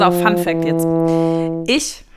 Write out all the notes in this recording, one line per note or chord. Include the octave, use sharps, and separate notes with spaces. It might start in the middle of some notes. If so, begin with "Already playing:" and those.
Already playing: F3
E3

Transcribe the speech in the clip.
auf, Fun Fact jetzt. Ich